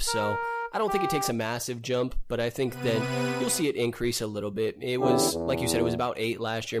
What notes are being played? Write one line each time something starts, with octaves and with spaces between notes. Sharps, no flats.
A#4
G4
C3 B3 B4 D#7
E2 D3 C#4 E4 G4
E2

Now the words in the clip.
So I don't think it takes a massive jump, but I think that you'll see it increase a little bit. It was, like you said, it was about eight last year.